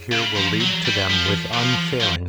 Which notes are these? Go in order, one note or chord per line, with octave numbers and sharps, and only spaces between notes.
C#3
F3
F#3
G3
F3
E3
F3
F3